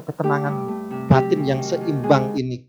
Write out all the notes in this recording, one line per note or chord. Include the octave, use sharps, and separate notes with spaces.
A3 G4
G2
A3
C3
F#3 G4
F#2
D#3
D2
G#3 G#4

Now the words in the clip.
ketenangan batin yang seimbang ini